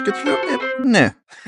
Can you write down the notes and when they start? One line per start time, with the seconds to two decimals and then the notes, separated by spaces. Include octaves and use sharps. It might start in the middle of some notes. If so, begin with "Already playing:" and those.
Already playing: C4
0.09 F#4
0.26 F#4 A4 C5
0.43 F#4
0.49 B4
0.60 C4 C5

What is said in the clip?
Και τους λέω ε, Ναι.